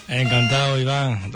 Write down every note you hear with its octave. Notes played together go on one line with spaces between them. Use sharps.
F5